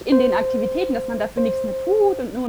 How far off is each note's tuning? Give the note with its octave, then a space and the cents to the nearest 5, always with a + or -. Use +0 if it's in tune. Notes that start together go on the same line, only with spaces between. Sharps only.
C5 -10
C5 +10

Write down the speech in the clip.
in den Aktivitäten, dass man dafür nichts mehr tut und nur